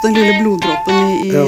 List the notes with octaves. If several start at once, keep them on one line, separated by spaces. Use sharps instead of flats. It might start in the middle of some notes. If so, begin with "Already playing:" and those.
Already playing: A5
D4
D#4
F4 A5
F#4 A5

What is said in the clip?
Den lille bloddråpen i, i ja.